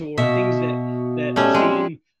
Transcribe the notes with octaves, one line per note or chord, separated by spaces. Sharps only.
B2 F#4 E5 F5
G3 A3 C#4 D#4 D#6
G#3 C4 D#4